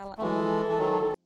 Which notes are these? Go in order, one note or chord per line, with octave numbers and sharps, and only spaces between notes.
A3
E3 G#3 A4
E3
D#3 F#3